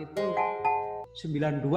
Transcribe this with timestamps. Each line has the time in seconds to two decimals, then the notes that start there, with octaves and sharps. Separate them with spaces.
0.17 G#3 C5
0.37 F#5 G#5 A5
0.65 F#5 A5